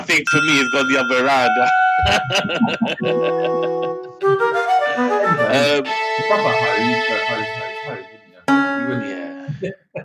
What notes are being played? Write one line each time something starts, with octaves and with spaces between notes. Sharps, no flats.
F6 G6 E7
F#5
E3 F#4
G4
A#4
F5
F#5
D5
B3
G#4
A4
D5
A4 E5
C#4